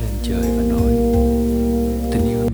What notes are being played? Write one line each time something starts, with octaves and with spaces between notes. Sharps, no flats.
A2 G3 A#3
A#2 G3 A#3